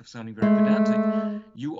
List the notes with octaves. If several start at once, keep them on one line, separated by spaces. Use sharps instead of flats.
G#3 A3